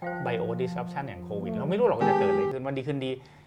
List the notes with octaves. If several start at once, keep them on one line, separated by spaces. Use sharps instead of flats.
F3 C5 F5 G5
D#3 G#3 B3 G4 G#5 A5 E6